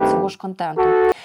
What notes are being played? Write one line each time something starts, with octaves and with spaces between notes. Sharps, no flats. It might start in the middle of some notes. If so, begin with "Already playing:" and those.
Already playing: G2 D#3 A3 C4 G4 B4
F#4 A4